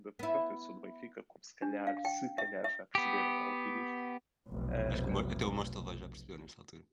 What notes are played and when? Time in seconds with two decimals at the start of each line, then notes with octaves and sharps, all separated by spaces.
0.19 B3 E4
1.62 D4
1.87 F5
2.05 G5
2.38 E5
2.64 E5
2.95 B3 G4
4.49 F1 B1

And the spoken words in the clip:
De, pronto, eu sou do Benfica, como se calhar, se calhar já perceberam ao ouvir isto. Acho que o, até o Mostovai já percebeu nesta altura.